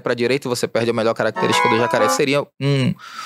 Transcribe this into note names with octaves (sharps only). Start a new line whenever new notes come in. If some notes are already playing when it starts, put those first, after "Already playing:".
F#3 A3 A4 A#5
B4 G#5 C6 C#6
E4 D#6
C4 C#4 D5 F#5